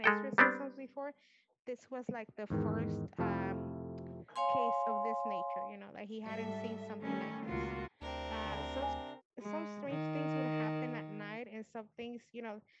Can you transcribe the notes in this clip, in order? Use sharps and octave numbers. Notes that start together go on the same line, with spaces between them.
G#3 A4 G5
G3 B3 C4 D4
E2 G#2 D#3
F2 C3 A3 E4 F5
C#5 F5 G#5 C6
G#2 G3 A4 E5
D#3 G3 A3 C#4
C#2 A#3 F4 F#4
D2 C3 C4 D4 A#4
G#5
G#3
D#3